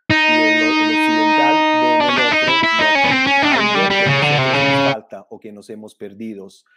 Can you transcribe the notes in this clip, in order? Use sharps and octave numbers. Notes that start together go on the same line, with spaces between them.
D#4
D4
C#4
D4
D#4
E4
E4
D#4
C#4
B3
C4
C#4
D4
G#3
G3
G3
C#3
D3
C3
C#3